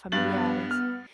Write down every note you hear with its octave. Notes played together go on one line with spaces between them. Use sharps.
G2 B3 A6 F#7
F6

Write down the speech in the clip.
familiares.